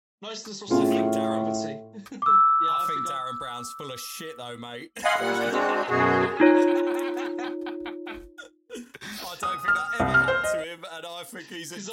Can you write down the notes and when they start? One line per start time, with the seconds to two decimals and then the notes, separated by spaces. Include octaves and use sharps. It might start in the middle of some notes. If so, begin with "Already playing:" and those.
0.70 A2 C#4 F4 G#4
2.22 D6 E6
5.05 D#5 F5 F#5 G#5 B5 C6
5.19 A#2 G3 F#5
5.52 G#3 C4 D4 F#4
5.89 F#2 B2 F#4 G#4
6.40 D#4 F4 C#5
9.43 D#6
9.68 F6
10.00 C2
10.14 F6
10.28 C5
10.43 D#5